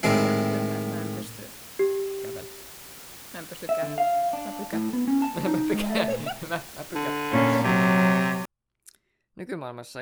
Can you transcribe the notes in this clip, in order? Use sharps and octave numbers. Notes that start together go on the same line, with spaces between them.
A2 D#3 G#3 C4 E4
G4
E5
D3
F5
D4
A2
B3
C#4
A5
D#4
G#3
A3
A#2
D3
A#2 C#4
C3 F#3